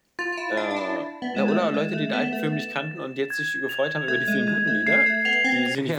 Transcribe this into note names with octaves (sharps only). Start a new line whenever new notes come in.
F4 A6
F4
E4
D4 A6
D4
E4
A6
B3
G#3 E7
A3
G#3 A6
A3
B3 E7
A3
A6
A6
G#6
F7
A3 G#6
G#3
G#3 G#6
A3
A3 C7
A3
B3 F7
C4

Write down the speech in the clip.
Äh na, oder Leute, die den alten Film nicht kannten und jetzt sich gefreut haben über die vielen guten Lieder, die sie nicht ja.